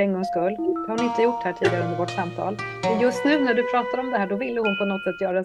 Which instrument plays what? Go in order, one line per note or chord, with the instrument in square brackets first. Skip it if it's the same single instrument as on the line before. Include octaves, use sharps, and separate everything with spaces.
[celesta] F5
E4
E6
[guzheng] A#3
A#2
D#5
G4
F#3
[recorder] B4
[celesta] F6 D#7 F#7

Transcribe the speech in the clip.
en gångs skull. Det har hon inte gjort här tidigare under vårt samtal. Men just nu när du pratar om det här, då ville hon på något sätt göra